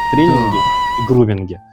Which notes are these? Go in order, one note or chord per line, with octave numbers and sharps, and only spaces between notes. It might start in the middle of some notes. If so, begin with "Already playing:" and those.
Already playing: A#5
B5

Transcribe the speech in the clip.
Тренинги да. и груминги.